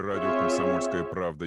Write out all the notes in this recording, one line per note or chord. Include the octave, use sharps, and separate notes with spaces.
C4 F4 G#4 C#5 E5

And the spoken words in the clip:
радио «Комсомольская правда».